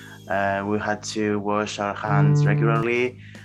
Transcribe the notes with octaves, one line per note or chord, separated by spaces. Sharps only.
D3